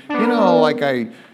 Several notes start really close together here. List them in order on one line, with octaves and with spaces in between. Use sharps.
D4 B3 A#4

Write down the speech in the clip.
you know, like I,